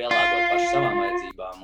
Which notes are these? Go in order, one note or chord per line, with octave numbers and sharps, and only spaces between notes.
F4